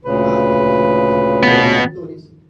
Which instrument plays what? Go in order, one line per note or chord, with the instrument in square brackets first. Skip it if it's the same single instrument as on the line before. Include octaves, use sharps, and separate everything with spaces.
[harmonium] D2 A#2 C#3 [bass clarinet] B4
[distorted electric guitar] B2 B3